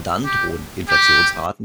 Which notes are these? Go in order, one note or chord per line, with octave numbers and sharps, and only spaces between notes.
G4
G4